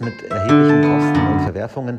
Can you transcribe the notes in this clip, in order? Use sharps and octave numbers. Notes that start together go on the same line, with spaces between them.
C5
E5
D3
A5
B3
F4
F#2